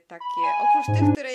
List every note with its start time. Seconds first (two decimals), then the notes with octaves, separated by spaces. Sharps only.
0.20 B5
0.43 G#5
0.88 G#2
1.02 D4